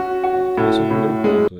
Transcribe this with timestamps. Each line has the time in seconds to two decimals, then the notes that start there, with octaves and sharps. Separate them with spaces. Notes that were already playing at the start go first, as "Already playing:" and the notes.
Already playing: C#4 F#4
0.24 F#4
0.57 A2
0.91 A2
1.24 G#3